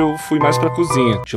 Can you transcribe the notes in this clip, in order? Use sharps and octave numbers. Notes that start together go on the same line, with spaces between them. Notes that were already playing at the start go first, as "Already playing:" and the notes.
Already playing: G5 B5
B2 B3 A5 C6
C6
B2 B3 B5 D6